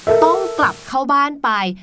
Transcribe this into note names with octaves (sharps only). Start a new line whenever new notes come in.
A4 A#4 E5